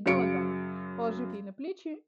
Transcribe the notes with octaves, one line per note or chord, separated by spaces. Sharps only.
F#2 C#3 F#3 C#7 D7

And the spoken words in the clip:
дал Агаре, положив ей на плечи,